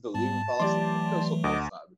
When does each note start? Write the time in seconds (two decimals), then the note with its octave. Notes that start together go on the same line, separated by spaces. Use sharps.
0.14 G#2 G3 B3 A5
0.60 E3 F#3 A3 G4 D5 C6
1.44 D2 D#5 F#5 D6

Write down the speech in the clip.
do livro fala assim: por que eu sou tão sábio?